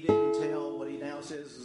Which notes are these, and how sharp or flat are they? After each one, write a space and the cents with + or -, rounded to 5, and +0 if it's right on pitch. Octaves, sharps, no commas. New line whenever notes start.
E4 +15 A4 -45